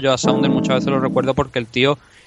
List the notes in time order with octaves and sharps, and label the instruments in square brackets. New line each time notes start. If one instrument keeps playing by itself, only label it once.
[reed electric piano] E3 G3 A3 C4 C#4 D#4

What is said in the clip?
yo a Sounder muchas veces lo recuerdo porque el tío,